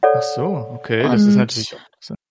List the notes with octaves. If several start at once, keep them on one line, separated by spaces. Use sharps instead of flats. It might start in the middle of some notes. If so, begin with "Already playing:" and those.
A4 C#5 D5 F#5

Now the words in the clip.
Ach so, okay. Das ist natürlich.